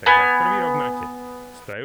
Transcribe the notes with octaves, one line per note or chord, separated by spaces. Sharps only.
B3 G#5